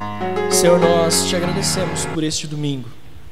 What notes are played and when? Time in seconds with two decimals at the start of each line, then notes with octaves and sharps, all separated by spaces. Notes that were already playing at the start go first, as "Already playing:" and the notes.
Already playing: G#2
0.21 F#3 F#4
0.36 G#4
0.51 F#3 G#4
0.66 A#4
0.82 F#2 G#4
1.12 F#2
1.43 D#2
1.73 F1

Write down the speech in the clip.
Senhor, nós te agradecemos por este domingo.